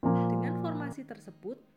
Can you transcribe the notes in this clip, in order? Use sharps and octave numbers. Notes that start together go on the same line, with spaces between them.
A#2 F3 A#3